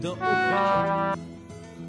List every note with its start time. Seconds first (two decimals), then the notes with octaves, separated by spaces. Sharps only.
0.22 F#4
0.52 G3
0.83 G3